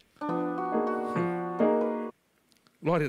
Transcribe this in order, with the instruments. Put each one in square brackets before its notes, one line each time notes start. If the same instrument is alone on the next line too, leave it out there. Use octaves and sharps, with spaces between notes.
[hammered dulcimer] D4
[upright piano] F3 [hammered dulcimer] B3
[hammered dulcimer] F#4
[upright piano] A#3 D#4 G#4
[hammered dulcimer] F#4
[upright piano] F3
[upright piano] A#3 D#4 G#4 [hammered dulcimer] A#4
[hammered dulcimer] B4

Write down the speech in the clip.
Hum. Glória